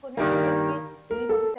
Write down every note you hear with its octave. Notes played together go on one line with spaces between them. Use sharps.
G2 D#3 G3 A#3 D5
A#4
A4